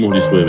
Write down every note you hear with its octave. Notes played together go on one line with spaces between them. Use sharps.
D#3 C5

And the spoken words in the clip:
mohli svoje